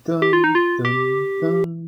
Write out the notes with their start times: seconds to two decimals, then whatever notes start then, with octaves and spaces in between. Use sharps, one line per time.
0.22 G4
0.33 F4
0.44 D#4
0.55 F4
0.85 G4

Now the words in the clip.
tun.